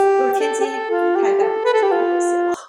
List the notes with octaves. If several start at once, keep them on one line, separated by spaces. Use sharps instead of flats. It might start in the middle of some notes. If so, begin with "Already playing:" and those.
Already playing: G4
G4
A4
G4
A4
F4
G4
A4
B4
A4
G4
F4